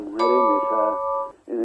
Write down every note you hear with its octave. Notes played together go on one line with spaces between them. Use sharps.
C#5 A5 B5 D6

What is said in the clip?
mujeres en esa en